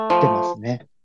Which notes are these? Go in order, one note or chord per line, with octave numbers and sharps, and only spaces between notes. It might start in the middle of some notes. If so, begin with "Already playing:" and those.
Already playing: A3
F3